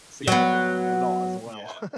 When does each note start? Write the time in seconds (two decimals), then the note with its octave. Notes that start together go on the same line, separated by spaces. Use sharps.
0.27 F#3 B3